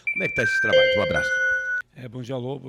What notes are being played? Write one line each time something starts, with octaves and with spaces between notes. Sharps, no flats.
D7
G6
C5
F#6